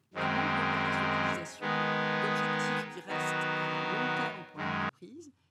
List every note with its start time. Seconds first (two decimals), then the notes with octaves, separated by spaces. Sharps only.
0.14 F#2 D#3 G#3 C4
1.61 D#3 G#3 B3
3.08 D#3 F#3 B3
4.56 F#2 D#3 G#3